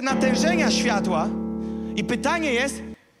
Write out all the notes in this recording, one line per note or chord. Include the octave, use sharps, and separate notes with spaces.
D2 F#3 B3 E4 C5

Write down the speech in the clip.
natężenia światła, i pytanie jest,